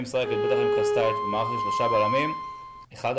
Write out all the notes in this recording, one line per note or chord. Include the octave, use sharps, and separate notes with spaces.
G#4
C6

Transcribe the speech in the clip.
משחקת, בטח עם קרסטייץ' במערך של שלושה בלמים, אחד